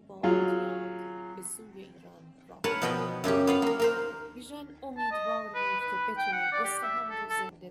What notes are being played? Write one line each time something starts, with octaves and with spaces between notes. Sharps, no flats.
F#3 F4 G#4
A#4 B4 C#5 F#5 A5
B2 F3 B3 F#4 D#5 G5
F#2 C#3 C#4 G4
B3 F4 F5
A#3 A#4
A#3 A#4 C5
A5
D#5
B4
B4
G5
F#5
D5
G4
E5
A4
A4